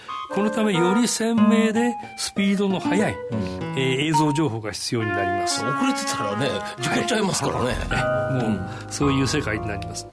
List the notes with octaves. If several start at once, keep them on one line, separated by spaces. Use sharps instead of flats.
C6 C#6 D#6
D4 C5
B3 A#4
G#3
G#5
G5
D#5
F4
D4
B4
F#2
E3
A#5
F4
C#4
G#3
F4
A#2 B3 C6
F1 C#2 D#7
G#1 C3 G#3 G4 D#5 G5 F6 F#6
G#2
G#1 E2 B4 G#5 A#5 C6 C#6 D#6
F4 D5 F5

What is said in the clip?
このため、より鮮明でスピードの速い、うん、えー、映像情報が必要になります。遅れてたらね、事故っちゃいますからね。はい、もう、うん、そういう世界になります。